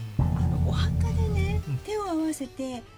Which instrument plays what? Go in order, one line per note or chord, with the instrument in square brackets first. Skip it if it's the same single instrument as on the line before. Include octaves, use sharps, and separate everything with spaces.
[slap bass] F1 E2 A#2 D3